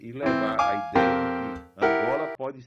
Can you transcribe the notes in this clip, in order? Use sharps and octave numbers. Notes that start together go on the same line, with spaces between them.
E3 C4
F5 G#5 D6
F2 C4 G4 A#4 F5 G5
E4 G4 A#4 F#5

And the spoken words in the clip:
e levar a ideia de que Angola pode